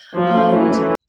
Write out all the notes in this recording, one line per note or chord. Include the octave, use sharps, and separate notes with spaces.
F3 F#3
A3 C#4
E3 F#3
A3 C#4